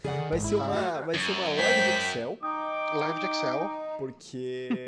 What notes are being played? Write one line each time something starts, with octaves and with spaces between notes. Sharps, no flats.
C#3 G#4 D5 F#5
D#3
A1 G#2
E4
A3 F#4
F#2
G#2 C5 G5 B6
D#4 G5 D6 D#6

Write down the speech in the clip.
Vai ser, Tá. uma, vai ser uma live de Excel, Live de Excel. porque